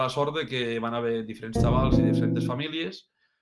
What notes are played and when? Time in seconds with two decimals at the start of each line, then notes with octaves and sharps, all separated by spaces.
1.55 F1 D2 A#2 A#3
1.92 A#2 E3 C4 C#4